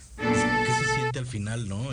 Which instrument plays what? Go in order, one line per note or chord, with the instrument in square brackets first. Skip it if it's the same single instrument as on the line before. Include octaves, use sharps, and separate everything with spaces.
[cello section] A#2 F#3 B3 D4 A4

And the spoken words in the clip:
pues, ¿qué se siente al final, no?